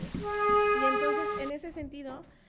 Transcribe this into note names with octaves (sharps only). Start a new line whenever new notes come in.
G#4